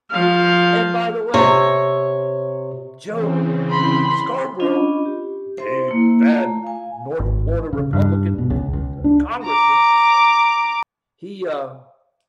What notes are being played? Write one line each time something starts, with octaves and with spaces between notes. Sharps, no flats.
F3 F5
C3 C#5
C#3 E3 C4
B5 C6
C#4 D4 F4 D#5 B5
G4
C5 E5 C6
A#3 E4
A3 F4 A#5
F5 G#5
G#1
C#3
G2
B2
C#2
C#2
D4
A#5 D6